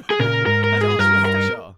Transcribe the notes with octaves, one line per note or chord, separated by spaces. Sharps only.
G#4
A#2 C#3 A#4
G#2 A#4
A#4
G#4
G2 A#4
A#4